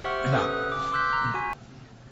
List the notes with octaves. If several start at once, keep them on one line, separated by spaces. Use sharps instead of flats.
G4 C5 E5 F#5 C#6 F6
C#4 A4 B4 D#6 F#6
D6
C6 D6 E6 F#6 G6 B6
A#5
F#4 G#5